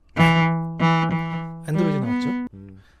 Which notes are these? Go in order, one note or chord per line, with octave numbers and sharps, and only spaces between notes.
E3
E3
E3
G3
B3